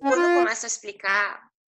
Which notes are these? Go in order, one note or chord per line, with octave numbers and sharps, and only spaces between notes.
C#4
C5
F4